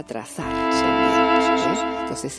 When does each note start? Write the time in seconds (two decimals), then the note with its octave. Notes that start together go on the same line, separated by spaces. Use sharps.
0.42 C4 E4 A4 F5